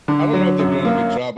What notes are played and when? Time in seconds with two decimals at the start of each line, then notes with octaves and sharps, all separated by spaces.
0.08 D3
0.33 F#3
0.59 F#2
0.85 A#3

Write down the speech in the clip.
I don't know if they're doing a good job.